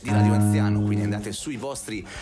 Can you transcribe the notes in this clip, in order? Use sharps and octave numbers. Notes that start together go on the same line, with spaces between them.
G#2